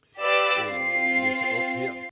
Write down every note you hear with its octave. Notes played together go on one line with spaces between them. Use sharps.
G4 B4 D5 F5 E6
C4 F4 C7